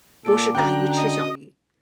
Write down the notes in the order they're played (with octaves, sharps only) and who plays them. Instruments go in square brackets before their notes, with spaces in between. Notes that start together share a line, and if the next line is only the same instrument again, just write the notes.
[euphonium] A#2 [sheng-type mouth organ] A4 [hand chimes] D6 D7
[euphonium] D3 [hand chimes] C#4 F#4 [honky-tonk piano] G5 A#5 [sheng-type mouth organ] F#6
[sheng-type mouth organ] D#5 D#6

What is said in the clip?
不是大鱼吃小鱼，